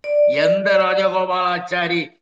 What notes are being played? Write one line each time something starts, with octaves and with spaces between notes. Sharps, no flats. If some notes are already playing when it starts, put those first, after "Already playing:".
D5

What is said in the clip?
எந்த ராஜகோபாலாச்சாரி